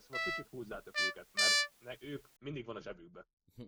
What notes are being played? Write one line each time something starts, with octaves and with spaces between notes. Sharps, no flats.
E5
D5
D5